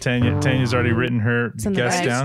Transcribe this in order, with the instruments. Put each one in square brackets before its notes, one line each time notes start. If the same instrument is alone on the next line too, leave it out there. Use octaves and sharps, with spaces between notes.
[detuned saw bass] G2 [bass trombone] D3
[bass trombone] E3